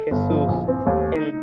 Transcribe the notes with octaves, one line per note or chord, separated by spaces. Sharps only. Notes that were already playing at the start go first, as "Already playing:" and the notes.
Already playing: A4
G1
F3
A#1
C4
D#2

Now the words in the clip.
Jesús en